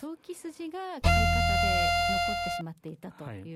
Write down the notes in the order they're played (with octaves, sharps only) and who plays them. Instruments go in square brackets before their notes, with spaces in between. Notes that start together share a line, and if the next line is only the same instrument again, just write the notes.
[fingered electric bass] E1 E2 [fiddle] F5